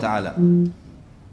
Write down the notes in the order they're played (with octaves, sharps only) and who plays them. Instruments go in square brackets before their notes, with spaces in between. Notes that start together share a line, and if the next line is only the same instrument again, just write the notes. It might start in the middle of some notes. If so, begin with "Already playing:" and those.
[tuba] F3